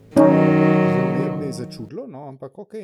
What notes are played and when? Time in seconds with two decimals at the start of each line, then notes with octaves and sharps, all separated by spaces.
0.17 D#3 F#3 C#4 D#4